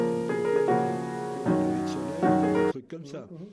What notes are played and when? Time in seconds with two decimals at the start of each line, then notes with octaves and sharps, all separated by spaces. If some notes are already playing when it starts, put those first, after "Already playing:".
Already playing: C#3 F3 A#3 A#4
0.29 G#4
0.45 A#4
0.56 G#4
0.68 C#3 F3 A#3 F#4
1.46 F#2 D#3 F#3
2.23 F#2 D#3 F#3 F#4
2.43 G#4
2.55 A#4